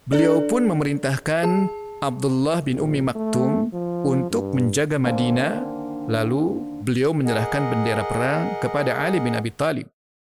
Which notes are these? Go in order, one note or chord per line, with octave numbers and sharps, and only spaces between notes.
D4 A4 D5
G#4 A5
A#1
A3
F3
G2
D3 D#3 A#3 C4 D4 G#5
G#4 A#4 D#5 F#5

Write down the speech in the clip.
Beliau pun memerintahkan Abdullah bin Ummi Maktum untuk menjaga Madinah, lalu beliau menyerahkan bendera perang kepada Ali bin Abi Talib.